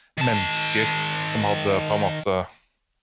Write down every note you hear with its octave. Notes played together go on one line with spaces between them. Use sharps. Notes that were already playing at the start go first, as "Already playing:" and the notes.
D#3 A5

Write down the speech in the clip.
mennesker som hadde på en måte